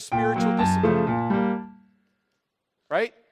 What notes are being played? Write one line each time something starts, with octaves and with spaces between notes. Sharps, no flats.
A#2 G5
F#3 A#3
F#2 A5
C#3 F3 A3
A#2
G3 A#3